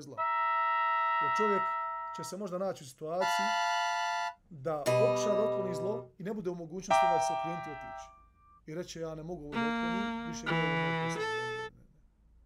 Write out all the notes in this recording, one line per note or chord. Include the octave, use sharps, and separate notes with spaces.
E5 A#5
F5 A5 B5 F#6
B2 G3 D#5
E5 G5 A#5 D6
A#3
E3
A4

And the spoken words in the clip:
zla. Jer čovjek će se možda naći u situaciji da pokuša da otkloni zlo i ne bude u mogućnosti onda će se okrenuti i otići. I reće ja ne mogu ovo da otklonim, više nije ovo moj posao. Ne, ne, ne. ne.